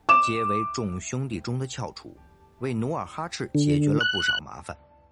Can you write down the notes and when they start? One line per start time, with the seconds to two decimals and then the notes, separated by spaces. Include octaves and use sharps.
0.09 D6 E7
3.55 D3
4.01 F#6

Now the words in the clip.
皆为众兄弟中的翘楚，为努尔哈赤解决了不少麻烦。